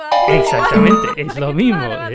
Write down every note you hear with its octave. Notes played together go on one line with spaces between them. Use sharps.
D5 D#5 F5 G5 G#5 B5
G4 A#4 D#5 E5
A5 A#5
C#6 F6
G3 A3 A4
D#6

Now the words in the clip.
Exactamente, es lo mismo.